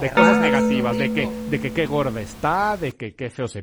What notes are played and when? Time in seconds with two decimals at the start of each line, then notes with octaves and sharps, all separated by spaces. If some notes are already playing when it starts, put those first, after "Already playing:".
0.17 A3 B4 A#5 F6 A6 C#7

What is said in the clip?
de cosas negativas, de que, de que qué gorda está, de que qué feo se